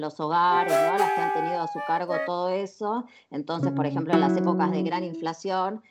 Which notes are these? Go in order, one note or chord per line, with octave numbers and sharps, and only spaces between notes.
G4 F#5
E5
G#5
D5
C#4 D#5
C#3 C#4
F#3 E4